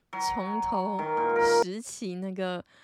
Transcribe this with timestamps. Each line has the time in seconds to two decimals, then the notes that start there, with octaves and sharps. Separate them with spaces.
0.13 F#3
0.99 D#3
1.17 A#2
1.36 A#4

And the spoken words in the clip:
从头拾起那个